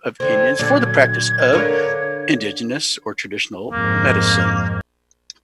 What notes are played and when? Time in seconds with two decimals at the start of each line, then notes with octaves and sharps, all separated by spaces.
0.20 F2 D3 C4 G#6
0.59 A#2 D3 F#3 D4 A4
1.53 D3 D4 A#4 B4 C#5 F5
3.71 F2 G#2 A#3